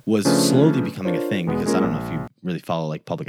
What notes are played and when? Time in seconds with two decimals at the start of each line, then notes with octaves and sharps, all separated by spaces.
0.25 C#3 F3 A3 C#4 D4 B4
1.05 D4 F4 A#4 C5 C#5
1.47 E2 B2 G#3 B3
1.66 G#3 A#3 C#4 F4 A#4
1.84 A#1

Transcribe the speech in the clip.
was slowly becoming a thing because I don't know if you really follow like public